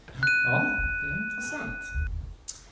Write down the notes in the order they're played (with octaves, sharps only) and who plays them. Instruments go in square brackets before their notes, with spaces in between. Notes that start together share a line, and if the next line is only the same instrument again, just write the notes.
[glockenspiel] F#6 D#7